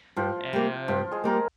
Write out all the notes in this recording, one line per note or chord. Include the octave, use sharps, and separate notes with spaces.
G2 F3 F4
G3 A#3
G2 F3 F4
G#3 G#4
G3 A#3 A#4